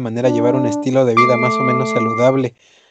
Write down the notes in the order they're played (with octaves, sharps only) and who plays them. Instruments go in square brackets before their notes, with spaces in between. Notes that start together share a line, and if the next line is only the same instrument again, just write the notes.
[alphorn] D4
[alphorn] A3 [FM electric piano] D6 C7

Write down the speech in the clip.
manera llevar un estilo de vida más o menos saludable.